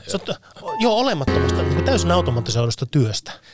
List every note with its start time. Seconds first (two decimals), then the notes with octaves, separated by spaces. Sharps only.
0.68 A5
1.27 F2 G#3 C4 F#4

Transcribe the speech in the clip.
Se on, joo, olemattomasta, niin kuin täysin automatisoidusta työstä.